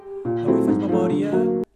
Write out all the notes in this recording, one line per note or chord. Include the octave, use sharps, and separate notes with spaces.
A#2
F#3 A3 C4 E4
G#2
F3 A3
D3
F#3 A#3